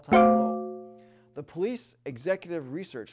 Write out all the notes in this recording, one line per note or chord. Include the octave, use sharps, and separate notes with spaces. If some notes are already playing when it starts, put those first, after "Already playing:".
A3 F#4 C5 F5 D6